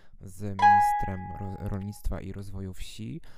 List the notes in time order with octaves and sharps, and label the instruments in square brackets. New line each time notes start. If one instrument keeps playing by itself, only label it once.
[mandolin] G#5 B5